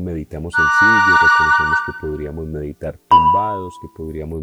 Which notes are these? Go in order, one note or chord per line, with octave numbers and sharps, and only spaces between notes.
A#5 D6 F#6
B5